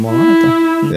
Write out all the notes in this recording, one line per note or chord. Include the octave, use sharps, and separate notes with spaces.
E4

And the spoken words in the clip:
måneder, vet du.